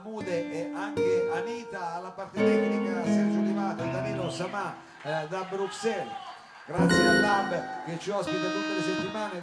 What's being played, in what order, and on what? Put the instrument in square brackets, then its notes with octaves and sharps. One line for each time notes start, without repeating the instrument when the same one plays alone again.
[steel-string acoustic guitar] D4
A#4
G#3 B3 C4 A4 A#4 C#5
E3 G#3
E2 C3
[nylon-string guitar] F3 B3 C#4 [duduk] B4
[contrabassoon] G#1 [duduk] F4 [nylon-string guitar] A4 C5 [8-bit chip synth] F#6 A#6
[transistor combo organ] D#4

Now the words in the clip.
Mude e anche Anita alla parte tecnica, Sergio Olivato e Danilo Samà eh, da Bruxelles. Grazie al Lab che ci ospita tutte le settimane,